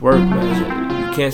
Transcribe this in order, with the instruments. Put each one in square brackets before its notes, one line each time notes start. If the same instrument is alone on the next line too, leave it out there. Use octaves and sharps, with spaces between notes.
[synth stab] F#3 [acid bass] F4
[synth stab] A3
[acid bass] F4
[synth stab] F#3 [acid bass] E4
[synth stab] C4
[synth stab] C#3 [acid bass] F4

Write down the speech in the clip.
work, man. You can't